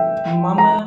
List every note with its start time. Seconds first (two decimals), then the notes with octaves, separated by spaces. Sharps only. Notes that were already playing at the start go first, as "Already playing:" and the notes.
Already playing: E5 G5
0.58 A#5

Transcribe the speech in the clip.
මම